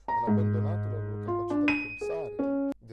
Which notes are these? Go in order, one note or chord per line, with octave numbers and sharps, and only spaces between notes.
A#5
G#2
F4
D4
D#7
G#4
C#4